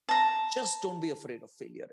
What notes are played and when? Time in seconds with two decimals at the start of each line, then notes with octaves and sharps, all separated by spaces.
0.09 A5 A#5